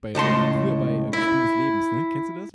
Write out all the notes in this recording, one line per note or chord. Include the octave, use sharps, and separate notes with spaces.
C#2 A2 A5 C6
E4